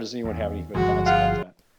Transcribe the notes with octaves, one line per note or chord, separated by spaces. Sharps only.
E2
G1 F3 G#3 F#4
F4 G#4 F#5